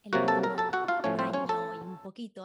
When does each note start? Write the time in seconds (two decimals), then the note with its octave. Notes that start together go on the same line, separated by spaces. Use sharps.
0.13 C3 F#3 A#3 F#4 F#5
0.28 A4 A5
0.43 A#4 A#5
0.58 A4 A5
0.73 F#4 F#5
0.88 F4 F5
1.04 A2 F3 A3 C#4 C#5
1.19 C4 C5
1.33 C#4 C#5
1.49 A4 A5